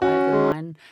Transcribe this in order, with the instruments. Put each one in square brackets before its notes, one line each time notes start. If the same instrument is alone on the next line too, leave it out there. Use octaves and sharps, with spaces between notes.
[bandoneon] C#4 [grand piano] F#4
[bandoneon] G#3 [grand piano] G#4